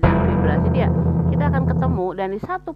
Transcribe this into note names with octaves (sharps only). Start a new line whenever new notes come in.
F1 E2 E3 G3